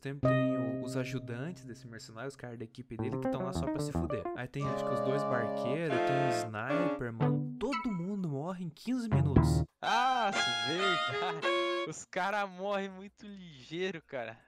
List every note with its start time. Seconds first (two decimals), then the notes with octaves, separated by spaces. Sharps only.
0.23 C3 D#5
2.99 A2
3.13 C3
3.25 C4
3.40 F#3
3.55 E2
3.67 D#4
3.79 D3
3.95 E2
4.10 D5
4.25 F4
4.61 C#3 G#3 D5
5.90 F3 A3 D#4 F4 F5
6.69 C#3 C#4 D4
7.21 D3 B3
7.72 B5 E6 C#7
9.12 F#2 C#3
9.36 D#2 A#2 C#3 E4
9.85 G5
10.32 F5 G#5
10.77 D#5 F5
11.12 G#4
11.42 F4 C#5